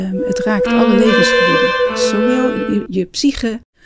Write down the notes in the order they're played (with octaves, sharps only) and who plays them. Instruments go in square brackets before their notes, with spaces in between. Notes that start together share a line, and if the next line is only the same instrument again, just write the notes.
[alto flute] B4
[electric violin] A#3
C5 D5
A3